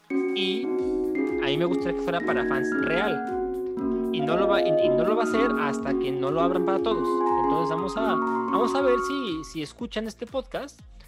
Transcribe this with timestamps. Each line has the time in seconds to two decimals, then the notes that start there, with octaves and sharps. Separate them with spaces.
0.10 C#4 F#4 C#7
0.63 C4 D#4 F#4
1.15 C#4 F4 G#4 C7
1.68 C#4 G#4
2.20 A#3 D#4 F#4 A#6
2.37 G#6
2.55 G#6
2.72 A#3 C#4 G#4 F6
2.98 F#5
3.24 C4 F#4
3.77 A#3 C#4 F#4
4.19 F5
4.29 C4 F4 G#4 D#5
4.56 D#5
4.81 A#3 D#4 F#4
5.08 D#6
5.21 F6
5.34 A#3 C#4 G#4 C#6
5.87 C#4 F#4
6.39 C#4 F4 G#4
6.91 C4 F4 G#4 C6
7.08 C6
7.21 G#5
7.26 A#5
7.44 C#4 G#4 C6
7.78 D#6
7.96 A#3 C#4 F#4 F6
8.09 C#6
8.22 A#5
8.35 C6
8.48 C#4 F#4 C#6
8.61 D#6
8.75 F6
8.88 C#6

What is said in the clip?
y a mí me gustaría que fuera para fans real. Y no, lo va, y, y no lo va a hacer hasta que no lo abran para todos. Entonces vamos a, vamos a ver si, si escuchan este podcast